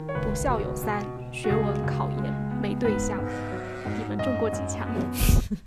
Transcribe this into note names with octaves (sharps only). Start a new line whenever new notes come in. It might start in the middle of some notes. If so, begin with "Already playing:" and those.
Already playing: D#3
C#5
C#2 B4
B2
B2
B2
F#4
C#2 G#4
C#2
G#3
B3
G#2 B4
G#2
F#3
G#2
F#2 D#5
F#2
B3
B3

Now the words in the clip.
不孝有三。学文考研没对象，你们中过几枪？